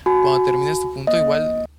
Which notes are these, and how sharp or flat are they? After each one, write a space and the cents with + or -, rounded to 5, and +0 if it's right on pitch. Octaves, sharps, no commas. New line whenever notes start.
F#4 +0 G#5 +35 B5 +35
A#3 +25 D#5 +10